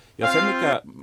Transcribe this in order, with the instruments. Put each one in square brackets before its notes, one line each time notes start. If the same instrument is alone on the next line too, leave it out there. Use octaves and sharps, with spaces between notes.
[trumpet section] C4 F4 F5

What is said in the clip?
Ja se, mikä